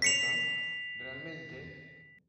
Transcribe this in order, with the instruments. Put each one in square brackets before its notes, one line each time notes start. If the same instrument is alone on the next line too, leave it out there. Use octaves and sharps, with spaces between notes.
[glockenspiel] B6 C#7 F7